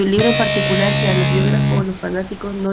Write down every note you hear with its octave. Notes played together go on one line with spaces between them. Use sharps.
C#2 D#5